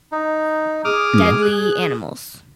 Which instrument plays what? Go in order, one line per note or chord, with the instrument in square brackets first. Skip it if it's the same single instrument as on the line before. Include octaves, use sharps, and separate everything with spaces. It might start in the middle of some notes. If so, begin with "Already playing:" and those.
[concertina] D#4
[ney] G#4 [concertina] D6 D#6 F6
[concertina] F#6